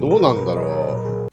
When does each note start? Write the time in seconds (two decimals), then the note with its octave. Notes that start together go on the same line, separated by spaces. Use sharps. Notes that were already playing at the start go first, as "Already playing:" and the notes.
Already playing: B2 F#3 G#4
0.11 A#4
0.29 A#4
0.36 B2 F#3 B4
0.56 D#5
0.63 C#5
0.88 A#2 F#3 B4
0.97 A#4
1.05 G#4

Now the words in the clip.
どうなんだろう。